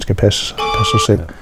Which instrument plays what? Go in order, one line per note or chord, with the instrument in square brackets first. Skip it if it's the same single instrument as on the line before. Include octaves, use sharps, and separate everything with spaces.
[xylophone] A4 G#5 C#6 [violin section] D6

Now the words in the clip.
skal passe, passe sig selv, ja.